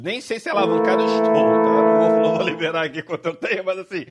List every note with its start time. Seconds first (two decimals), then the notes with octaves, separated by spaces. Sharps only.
0.55 E3 A3 A#3 E4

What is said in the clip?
nem sei se é alavancado eu estou, tá? Não vou, não vou liberar aqui quanto eu tenho, mas assim.